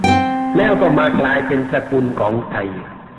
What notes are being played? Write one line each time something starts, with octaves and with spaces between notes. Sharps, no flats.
C4 G5